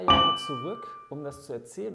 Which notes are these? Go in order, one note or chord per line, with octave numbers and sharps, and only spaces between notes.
D6 F#7